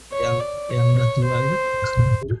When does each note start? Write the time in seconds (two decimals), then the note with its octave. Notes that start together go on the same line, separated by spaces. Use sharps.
0.13 C#5
0.40 D5
0.70 C#5
0.97 C#5
1.25 C5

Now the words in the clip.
yang yang udah tua itu